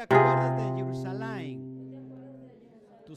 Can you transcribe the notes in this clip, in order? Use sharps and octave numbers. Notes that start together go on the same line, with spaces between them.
C3 F4 G#4